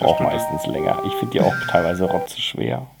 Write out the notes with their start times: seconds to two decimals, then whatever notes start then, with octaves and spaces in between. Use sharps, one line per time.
0.06 D#5 G5 A#5
0.75 G4
1.50 F6 G6
2.04 B4 G5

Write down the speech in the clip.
eine auch Stunde. meistens länger. Ich finde die auch teilweise rotzeschwer.